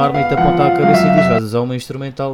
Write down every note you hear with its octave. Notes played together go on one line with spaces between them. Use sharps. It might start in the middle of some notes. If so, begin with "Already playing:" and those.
Already playing: B3
F5
F3 F#5
F5
F#3 F5
E5
E5